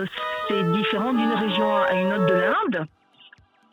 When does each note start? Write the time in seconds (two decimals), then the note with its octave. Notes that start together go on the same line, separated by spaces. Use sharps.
0.16 B4 D#5
0.46 A4
1.10 D4 G#4
1.47 C#5 A#5
2.11 A4 C#5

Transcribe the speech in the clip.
c'est différent d'une région à une autre de l'Inde.